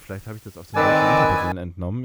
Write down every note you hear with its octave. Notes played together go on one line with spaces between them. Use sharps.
D#3 C4 B4 D5 G#5 D6 E6